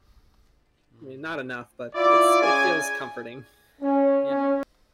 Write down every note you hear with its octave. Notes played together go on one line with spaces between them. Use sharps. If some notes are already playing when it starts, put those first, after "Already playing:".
E4 F4 D5
C#4 G#4 G#5
C#4
C#4